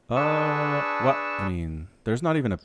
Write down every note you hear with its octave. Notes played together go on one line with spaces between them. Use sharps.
D4 G#4 B4 A5 C#6 E6